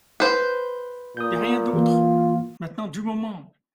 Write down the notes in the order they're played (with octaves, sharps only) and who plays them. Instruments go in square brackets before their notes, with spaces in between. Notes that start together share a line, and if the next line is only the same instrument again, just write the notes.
[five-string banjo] B4 C5
[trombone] A#2 [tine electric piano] D#6 G6
[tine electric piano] E3 A#3 [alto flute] F4